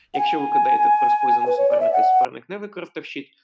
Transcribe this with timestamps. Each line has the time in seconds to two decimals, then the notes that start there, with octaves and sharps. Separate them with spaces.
0.14 F#5
0.18 G#5
1.45 B4
1.57 C#5
1.69 D5
1.80 E5
1.92 F#5